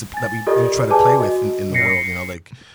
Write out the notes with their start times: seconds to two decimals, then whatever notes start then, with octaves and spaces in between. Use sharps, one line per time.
0.14 G#5 A6
0.46 F4 G4 A4 A#4 D5 D#5
0.90 G#4 B4 D5 G#5 A5 D6
1.17 F#4 D#5
1.74 A#6 C7 C#7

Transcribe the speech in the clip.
that, that we, we try to play with in, in the Yeah. world. You know, like